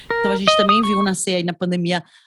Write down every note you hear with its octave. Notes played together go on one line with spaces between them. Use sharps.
A#4
D#5
D#6
C#6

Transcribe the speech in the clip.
Então a gente também viu nascer aí na pandemia